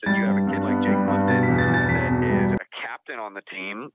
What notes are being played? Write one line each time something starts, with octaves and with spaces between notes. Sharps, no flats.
G3 A6
G2
G2
B3
G3
G2
B2 A6
B6
E2
A6
E2
A6
E2 B6
B2
G3